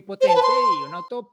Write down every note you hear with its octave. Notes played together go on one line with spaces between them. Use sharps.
C5
A5
B4
C6